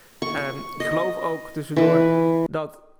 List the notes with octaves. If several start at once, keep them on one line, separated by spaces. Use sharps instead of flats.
C#6
D#5
E3 B4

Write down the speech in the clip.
Um, ik geloof ook tussendoor dat